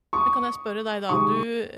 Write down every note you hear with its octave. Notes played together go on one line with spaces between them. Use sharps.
C#6 D#6
C3 D#3 G#3 C#6 D#6